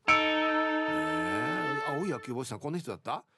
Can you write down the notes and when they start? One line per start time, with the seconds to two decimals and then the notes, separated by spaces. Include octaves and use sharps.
0.08 D#4 A4 E6 C#7 D7